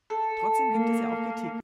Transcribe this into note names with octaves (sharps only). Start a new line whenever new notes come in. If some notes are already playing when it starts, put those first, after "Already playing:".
A4
A#3